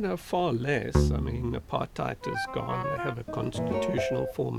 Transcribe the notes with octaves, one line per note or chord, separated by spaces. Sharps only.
D2
B4
G5
C4
F#3
C#5
F4
D#4
A#2 E3
A3 F#4 G#4 A#4 C#5
C5 E5 F#5